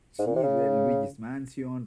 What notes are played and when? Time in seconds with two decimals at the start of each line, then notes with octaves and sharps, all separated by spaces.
0.19 G#2
0.27 A#2
0.36 C3
0.43 C#3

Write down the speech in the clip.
Sí, Luigi's Mansion,